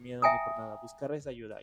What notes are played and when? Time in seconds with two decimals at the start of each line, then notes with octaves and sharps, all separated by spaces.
0.22 E5 G5 G#5 A#5 D#6